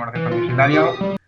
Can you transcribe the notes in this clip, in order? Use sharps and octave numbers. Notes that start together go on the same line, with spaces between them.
E3
F4
B2
D6
G4
D#6
G3